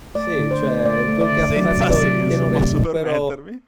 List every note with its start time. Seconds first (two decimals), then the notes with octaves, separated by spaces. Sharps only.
0.15 A3 D5
0.39 D3
0.51 C5
0.63 A3
0.85 A3 D5
1.08 A3
1.21 D5
1.32 D3
1.56 F#3 D5
1.80 C3
1.91 D5
2.03 F#3
2.26 C3
2.50 A3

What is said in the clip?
Sì, cioè il gol che ha Senza fatto senso, pieno recupero